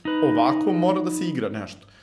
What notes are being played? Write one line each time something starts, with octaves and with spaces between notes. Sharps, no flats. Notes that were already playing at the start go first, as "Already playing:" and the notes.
D#4 B4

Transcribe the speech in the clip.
Ovako mora da se igra nešto.